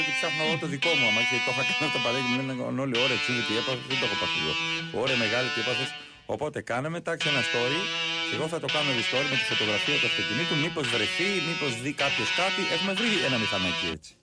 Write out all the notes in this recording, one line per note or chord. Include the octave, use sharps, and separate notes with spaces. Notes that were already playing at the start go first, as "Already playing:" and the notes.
Already playing: C4
B3
D3
F#3
E3
D3
E3
E3
F#3
F#3
C4
A3
E3
F#3
E3
F#3
G3
F#3
E3
F#3
E3
F#3
E3